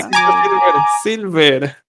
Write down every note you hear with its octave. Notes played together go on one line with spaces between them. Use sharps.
G#5 A#5 D6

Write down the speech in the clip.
aquí está Silver. Silver.